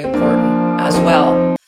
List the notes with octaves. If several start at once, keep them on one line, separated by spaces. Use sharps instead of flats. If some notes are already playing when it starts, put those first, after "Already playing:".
C4
F3 A#3 D4
D#3
F3 C4 D#4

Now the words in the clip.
important as well.